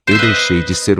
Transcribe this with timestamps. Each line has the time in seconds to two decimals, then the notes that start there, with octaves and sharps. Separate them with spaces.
0.07 C5
0.11 E5
0.15 C6
0.19 B4
0.23 D#5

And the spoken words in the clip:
Eu deixei de ser